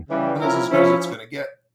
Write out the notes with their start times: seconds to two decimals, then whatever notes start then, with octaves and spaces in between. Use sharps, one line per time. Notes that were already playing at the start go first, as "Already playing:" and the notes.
0.08 C#3 E3 G3
0.40 F3 C#4 E4 A#4
0.70 F3 C#4 E4